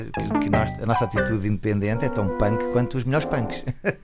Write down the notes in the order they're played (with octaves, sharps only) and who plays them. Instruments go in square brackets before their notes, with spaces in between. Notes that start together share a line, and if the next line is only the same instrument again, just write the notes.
[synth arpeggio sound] A1 G#5
A3 D4
E2 C3 F#3 D#5 G5 B6
F#5 G5 B5
C2 G3 G4 C5 F#6 A6
[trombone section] B3 C#4 A#4
B3 F4 B4
E2 D3 F3 C4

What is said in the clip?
que, que nós- a nossa atitude independente é tão punk quanto os melhores punks.